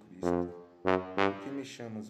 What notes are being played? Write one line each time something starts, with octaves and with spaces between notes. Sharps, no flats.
F2
F#2
G2